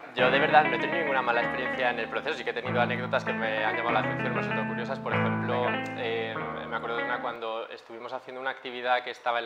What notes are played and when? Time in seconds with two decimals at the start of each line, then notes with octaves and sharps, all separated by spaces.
0.19 C#2 C#3 E3 C4
0.34 C#4
0.50 D#4
0.65 E4
0.80 D#4
0.92 C#4
1.07 D#4
1.34 D#4
1.42 D#2 D#3 C#4
1.65 C#4
1.73 C4
2.65 A1 A2 E3
3.27 A3
3.43 C4
3.58 D#4
3.67 F#4
3.74 E4
3.89 E2 C3 E3 D#4
4.04 C#4
4.19 A3
4.36 G#3
4.51 A3
5.12 A1 A2 E3
5.68 A3
5.74 C4
6.35 D#2 D#3
6.98 C#4
7.13 C4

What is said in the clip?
Yo de verdad no he tenido ninguna mala experiencia en el proceso, sí que he tenido anécdotas que me han llamado la atención, me han resultado curiosas. Por ejemplo, eh, me acuerdo de una cuando estuvimos haciendo una actividad que estaba en